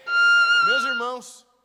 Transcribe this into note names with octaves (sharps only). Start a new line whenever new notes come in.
F6